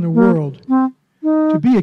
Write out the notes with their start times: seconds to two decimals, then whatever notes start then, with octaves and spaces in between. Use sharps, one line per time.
0.14 A#3
0.68 C4
1.23 D#4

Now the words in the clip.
the world to be a